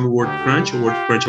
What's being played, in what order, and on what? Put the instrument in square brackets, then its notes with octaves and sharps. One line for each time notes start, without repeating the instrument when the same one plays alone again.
[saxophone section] D2 [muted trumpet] G4
[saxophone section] D2
G3
C3
[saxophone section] F4 [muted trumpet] G4